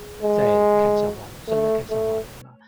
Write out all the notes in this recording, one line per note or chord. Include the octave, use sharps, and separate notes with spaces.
G#3
A3
A3